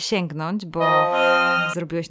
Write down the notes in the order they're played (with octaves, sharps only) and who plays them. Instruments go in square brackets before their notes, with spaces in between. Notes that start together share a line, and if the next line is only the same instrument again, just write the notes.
[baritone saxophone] F3 [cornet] D#5
[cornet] C4 [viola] D#5 [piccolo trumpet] F6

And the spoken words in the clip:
sięgnąć, bo zrobiłeś